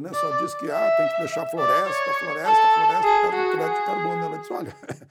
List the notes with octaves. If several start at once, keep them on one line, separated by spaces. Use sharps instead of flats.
D5
E5
D5
C#5
A4
G#4
F#4
G#4